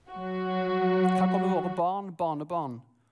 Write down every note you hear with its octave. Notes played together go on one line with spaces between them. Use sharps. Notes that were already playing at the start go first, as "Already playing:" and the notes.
F#3 F#4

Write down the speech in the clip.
Hva kommer våre barn, barnebarn,